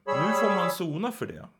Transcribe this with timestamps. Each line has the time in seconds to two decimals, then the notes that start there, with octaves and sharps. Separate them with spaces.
0.08 G3 G#4 C#5 B5 E6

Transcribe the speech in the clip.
Nu får man zona för det.